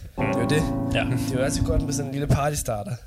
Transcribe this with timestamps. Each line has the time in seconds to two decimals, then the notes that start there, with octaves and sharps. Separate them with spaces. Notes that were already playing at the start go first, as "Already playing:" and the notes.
0.18 E2 A2 C#3 G3 C4 A5